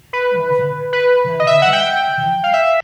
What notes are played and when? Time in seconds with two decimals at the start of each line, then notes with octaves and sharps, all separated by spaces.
0.13 B4
0.93 B4
1.39 D#5
1.47 E5
1.62 F#5
1.73 G5
2.43 F5
2.53 E5